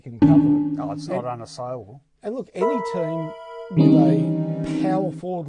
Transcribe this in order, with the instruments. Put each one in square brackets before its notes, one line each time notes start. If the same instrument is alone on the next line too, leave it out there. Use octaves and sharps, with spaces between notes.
[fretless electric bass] D#3 C#4 D4
[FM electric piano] A#4 E5 B5
D#3 E3 G3 C4 C#4 D#4